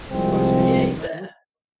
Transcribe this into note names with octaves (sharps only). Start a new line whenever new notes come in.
C2 C3 F3 G#3 C4